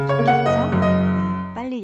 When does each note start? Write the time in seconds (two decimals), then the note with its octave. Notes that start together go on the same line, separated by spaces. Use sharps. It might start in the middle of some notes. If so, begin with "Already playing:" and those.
Already playing: C#3
0.09 C#5
0.19 A#3
0.27 F#5
0.46 F#1 D#5
0.72 F#2
0.82 D#5